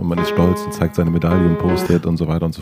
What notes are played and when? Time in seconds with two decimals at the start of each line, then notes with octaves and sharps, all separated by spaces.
0.17 G#3
1.31 G#3
1.69 F#3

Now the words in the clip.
und man ist stolz und zeigt seine Medaille und postet und so weiter und so